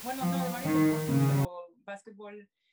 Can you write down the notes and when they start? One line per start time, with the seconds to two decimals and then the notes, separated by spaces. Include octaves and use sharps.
0.21 F3
0.65 D#3
1.09 C#3